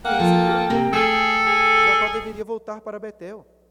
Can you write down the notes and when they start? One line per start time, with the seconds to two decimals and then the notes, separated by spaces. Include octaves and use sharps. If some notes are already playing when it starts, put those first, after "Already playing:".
0.05 A#3 F#5 G5
0.19 F3 A4
0.70 C3 A#3 A#4
0.93 A3 G#4 A4
1.46 G#4